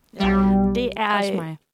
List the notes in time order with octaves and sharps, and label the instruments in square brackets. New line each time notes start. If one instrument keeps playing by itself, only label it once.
[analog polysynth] B1 G3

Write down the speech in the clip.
Ja. Det er, øh, mig.